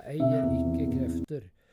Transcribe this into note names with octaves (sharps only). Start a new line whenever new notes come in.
C3 E5
E2
E3
E2